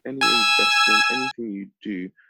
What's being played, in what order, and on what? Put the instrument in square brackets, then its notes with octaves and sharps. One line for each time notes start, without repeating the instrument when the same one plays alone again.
[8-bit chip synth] G#5 E6